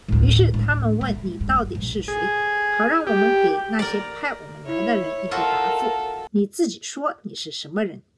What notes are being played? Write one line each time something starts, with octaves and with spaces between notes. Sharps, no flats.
D2 A2
A2 D4
A3
G2
A#1
G#4
G4
A#4 D5
E4 C#5
F4 F#4 A4 A#4 E5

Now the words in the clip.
于是他们问：“你到底是谁？”好让我们给那些派我们来的人一个答复。你自己说你是什么人？